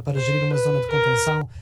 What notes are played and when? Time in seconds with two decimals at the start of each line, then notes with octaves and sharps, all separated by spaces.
0.16 C5
0.53 B4
0.90 A#4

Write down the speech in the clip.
para gerir uma zona de contenção